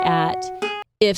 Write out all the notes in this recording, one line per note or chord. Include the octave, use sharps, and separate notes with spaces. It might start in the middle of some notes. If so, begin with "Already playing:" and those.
Already playing: F#4
G#4